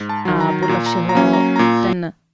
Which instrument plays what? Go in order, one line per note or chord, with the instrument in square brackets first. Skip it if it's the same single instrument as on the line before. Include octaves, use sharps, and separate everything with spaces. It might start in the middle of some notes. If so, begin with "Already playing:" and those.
Already playing: [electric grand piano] G#2
A5
D#3 F#3
A#5
A#5
A#2
A#5
A#5
F#3 A#3 C#4
A#5
A#2 A#5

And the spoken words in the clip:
A podle všeho ten